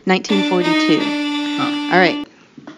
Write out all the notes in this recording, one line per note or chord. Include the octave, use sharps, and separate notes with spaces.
D4
D#4
D4